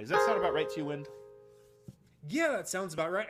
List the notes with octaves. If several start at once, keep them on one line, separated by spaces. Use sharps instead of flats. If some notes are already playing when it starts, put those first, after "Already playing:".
G#4 A#4 C5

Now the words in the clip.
Does that sound about right to you, Wind? Yeah, that sounds about right.